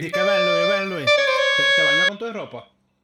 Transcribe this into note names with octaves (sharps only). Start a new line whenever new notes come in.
D5
D5
C#5
C5
C#5